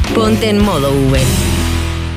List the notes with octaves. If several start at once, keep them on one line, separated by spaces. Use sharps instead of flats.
G#2 G3 C#4 F4 C5
G1 F2 C3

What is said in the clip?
Ponte en modo Uber.